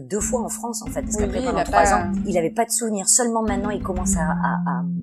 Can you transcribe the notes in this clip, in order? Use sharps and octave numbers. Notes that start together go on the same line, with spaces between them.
A3
C4
A3
B3
C4
D4
C4
B3
G3
A3
B3
B3
G3
G3
F3